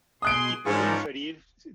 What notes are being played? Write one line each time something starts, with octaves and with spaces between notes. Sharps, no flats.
B2 G#4 C6 D#6 F#6 D7
G#2 E3 C#4 D4 F4 A#4 C#6